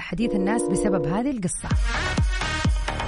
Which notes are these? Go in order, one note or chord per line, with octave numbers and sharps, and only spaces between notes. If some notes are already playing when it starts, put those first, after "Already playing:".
D4 F4 A#4 B4